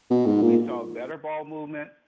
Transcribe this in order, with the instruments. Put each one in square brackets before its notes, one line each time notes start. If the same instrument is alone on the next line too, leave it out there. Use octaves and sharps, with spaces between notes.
[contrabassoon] B2
G#2
A#2